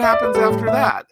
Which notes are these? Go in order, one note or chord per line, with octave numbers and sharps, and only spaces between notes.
E5
D5
B4
G3 A4
A2
A2 E5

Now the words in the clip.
happens after that?